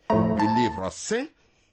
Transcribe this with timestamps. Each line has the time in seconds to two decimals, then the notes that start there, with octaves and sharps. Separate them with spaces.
0.10 A2 F3 A3 A#5
0.39 A5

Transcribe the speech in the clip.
du livre saint,